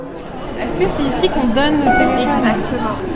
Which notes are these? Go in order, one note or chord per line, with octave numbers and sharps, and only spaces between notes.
F#5
F4
D#5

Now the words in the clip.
Que c'est ici qu'on donne nos téléphones Exactement.